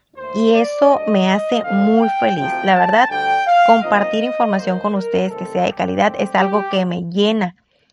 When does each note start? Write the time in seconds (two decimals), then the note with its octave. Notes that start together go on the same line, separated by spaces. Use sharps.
0.17 D#2 D3 A3 C5
0.54 D5
0.90 D2 D3 G3 D4 D#5
1.63 D2 D3 F3 C4 F5
2.00 G5
2.36 D2 C3 F3 G5
2.74 A5
3.09 D2 D3 G3 D4 G5
3.47 F5
3.83 A#2 F3 C4 D#4 D#5
4.56 D#2 D#3 A#3 C5
4.93 A#4
5.29 C2 C3 D#3 A3 C4 A4
5.66 G4
6.03 F2 D3 F3 C4
6.39 G4